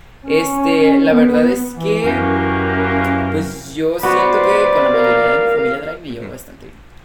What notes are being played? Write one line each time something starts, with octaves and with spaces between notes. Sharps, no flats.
C#4
B3
E3
F#2 E3 F#3 A#3 C#4 F#4 G4 A#4
B3 F#4 B4 C5 D5
A#4 F5